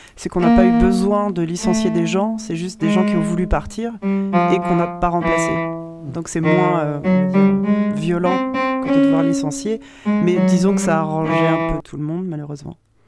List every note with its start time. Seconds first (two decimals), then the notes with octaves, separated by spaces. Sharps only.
0.40 A#3
1.60 A3
2.81 G#3
4.02 G3
4.33 F3
4.62 F3
5.22 E3
6.44 D#3
7.04 F#3
7.34 G3
7.64 G#3
8.25 C4
8.54 C4
8.85 C#4
10.06 G#3
10.35 F#3
10.66 G3
11.26 E3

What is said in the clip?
c'est qu'on n'a pas eu besoin de licencier des gens. C'est juste des gens qui ont voulu partir et qu'on n'a pas remplacé. Hmm. Donc, c'est moins, on va dire, violent que de devoir licencier. Mais disons que ça a arrangé un peu tout le monde, malheureusement.